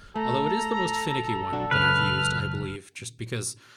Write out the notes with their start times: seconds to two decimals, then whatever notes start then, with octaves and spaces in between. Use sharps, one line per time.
0.16 A3 A4 A#5
1.52 B1 D4 F#4
1.71 C#2 F#2 B4 F6